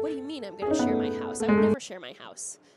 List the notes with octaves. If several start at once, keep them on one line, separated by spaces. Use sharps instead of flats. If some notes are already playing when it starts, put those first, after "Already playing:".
Already playing: A4
G#4
C#4
D#4
B3
A3
A3
G#3
A3